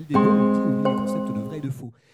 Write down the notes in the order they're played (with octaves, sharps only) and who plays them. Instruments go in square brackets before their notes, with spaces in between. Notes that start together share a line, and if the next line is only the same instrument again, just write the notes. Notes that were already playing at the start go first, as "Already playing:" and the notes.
[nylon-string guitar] G#3 C4 [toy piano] C5 G5 C6
[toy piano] C5 G5 C6